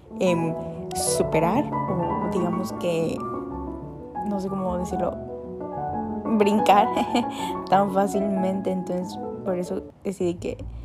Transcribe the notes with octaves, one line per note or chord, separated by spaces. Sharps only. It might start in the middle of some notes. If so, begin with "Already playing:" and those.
A3
B2 B5
B3 G#5
E5
E2
F#3
F#3 F#5
D5
D3 B4
E5
D3
A5
A3 B5
C#3 A5
D4 B5
E2 C#6
A5
G#3
B5
G#3 B5
A2 C#6
A2 C#6
D4
G#3
B2
B2 D6
C#4 C#6
F#3 A5
E4
D3
B3
F#3 G#5
E4 G#5
D3 D6
C#6
A3
A5
G#3 G#5
F#5
E4 E5
B2
B3
F#3
D4
G#5
D3 F#5
A3 G#5
G#3
D4 C#6
G#2 A5
B3 G#5
F#3 F#5
B5
E4 G#5
A2 A5
C#4 G#5
F#3 A5
E4 C#6
D3 B5
C#4
F#3 F#5
E5
E4
E5
A2 G#5
C#4
F#3
E4
G#2 A5
F#5
B3
A4
B2
D5
D4 C#5
A4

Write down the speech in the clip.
em, superar o digamos que no sé cómo decirlo brincar tan fácilmente. Entonces por eso decidí que